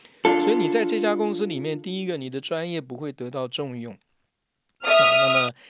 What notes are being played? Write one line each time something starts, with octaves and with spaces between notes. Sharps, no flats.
D4 F4 A4
E5 D#6 F6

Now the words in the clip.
所以你在这家公司里面，第一个，你的专业不会得到重用。啊，那么